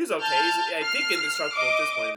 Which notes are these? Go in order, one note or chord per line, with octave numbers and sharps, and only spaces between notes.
A5 F6 G6
F6 C7
D#5 D6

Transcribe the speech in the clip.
was okay. He's I think indestructible at this point in